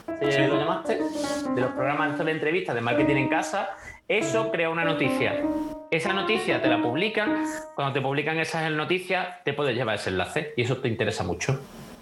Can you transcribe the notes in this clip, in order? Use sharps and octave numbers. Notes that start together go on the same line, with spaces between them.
E4
E4
D#4
F4
E4
D4
D#4
D4
C#4
D4
C4
C#4
D4
D4
D#4
E4
D4
C4
C#4
D4
D#4
F4
F4
F#4
E4
D#4
D#4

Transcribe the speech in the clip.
¿se lo llamaste? De los programas de entrevistas de marketing en casa eso crea una noticia. Esa noticia te la publican. Cuando te publican esas noticias, te puedes llevar ese enlace y eso te interesa mucho.